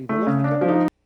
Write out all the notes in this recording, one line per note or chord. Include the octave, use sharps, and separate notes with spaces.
A3
C#3
D4
F3
D#4